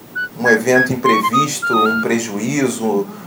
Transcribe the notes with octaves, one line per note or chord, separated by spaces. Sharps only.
F#6
G#6
G#6
C6
C#6
C6
D#6
F6
D#6
F6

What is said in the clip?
um evento imprevisto, um prejuízo,